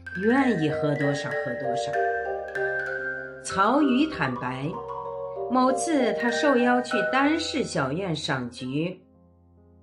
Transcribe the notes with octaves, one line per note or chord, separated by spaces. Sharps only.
G6
G#6
A6
A#6
A#4 D#5 F#5 A6 B6
A#4 D#5 F#5
B6
A4 D5 G5 G#6 A#6
A4 D5 G5 G#6 A#6
G4 A#4 D5 F5
G4 A#4 D5 F5 G6 A6
G4 C5 D#5 G5
G#6
G4 C5 D#5 G5 G6 A6
F#6
C5 E5 G5 F6 G6
C5 E5 G5
G4 C5 D#5 E6 F#6
D#6 F6
G4 C5 D#5 C#6 D#6
B4 D#5 G5 C#6
D6
B5 C#6
B4 D#5 G5
A#4 C#5 F#5 A#5 C6
B5 C#6
A#4 C#5 F#5
G4 A#4 D5 F5
G4 A#4 D5 F5
A#4 D#5 G5
A#6
A#4 D#5 G5 G6 A6
B4 D#5 G5
B4 D#5 G5 E6 F#6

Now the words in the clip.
愿意喝多少喝多少。曹禺坦白，某次他受邀去丹氏小院赏菊，